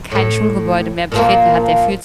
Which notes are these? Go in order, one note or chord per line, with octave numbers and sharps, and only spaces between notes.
A2 A4
A#2 F3 A#3